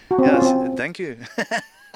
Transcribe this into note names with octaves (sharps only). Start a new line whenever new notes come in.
F#4
C4
C#4
F4
C4